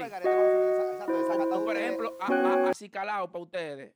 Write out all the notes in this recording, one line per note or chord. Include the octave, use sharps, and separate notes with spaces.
F#4 D#5 F#5
E4 C5
B3 C#4 F#4 C#5 G5 F#6